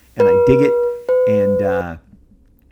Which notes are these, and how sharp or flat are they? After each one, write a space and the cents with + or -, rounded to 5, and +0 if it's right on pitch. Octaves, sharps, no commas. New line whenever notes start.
B4 -40
B4 +40